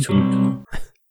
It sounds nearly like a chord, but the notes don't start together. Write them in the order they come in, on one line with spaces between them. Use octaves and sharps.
F#3 G3 B2 C#4 C4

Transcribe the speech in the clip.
es weh tut.